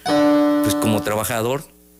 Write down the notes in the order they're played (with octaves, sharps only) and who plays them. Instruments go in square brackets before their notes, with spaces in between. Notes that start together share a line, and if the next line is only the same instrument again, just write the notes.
[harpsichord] D3 F#5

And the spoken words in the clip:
Pues como trabajador